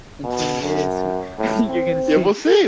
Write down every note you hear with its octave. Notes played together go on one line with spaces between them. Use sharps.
B2
F#2
A2
C4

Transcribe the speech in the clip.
in twenty years, you're gonna see. Yeah, we'll see.